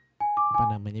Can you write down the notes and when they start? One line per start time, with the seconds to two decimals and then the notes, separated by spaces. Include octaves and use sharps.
0.20 G#5
0.37 D6
0.54 G#5